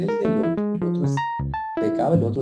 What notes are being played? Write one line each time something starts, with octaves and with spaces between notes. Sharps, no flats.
A#4
A3
E4
G#3
F3
C#3
A#5
C#2
A5
E4
G#2